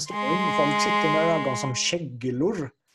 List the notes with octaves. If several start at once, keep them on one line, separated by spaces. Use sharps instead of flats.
G#3 C6